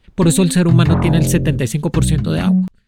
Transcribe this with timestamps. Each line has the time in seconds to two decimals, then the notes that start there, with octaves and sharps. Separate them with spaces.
0.22 C4
0.69 B2 E4
0.85 F1
1.94 B1
2.18 G#2
2.38 D3 F#3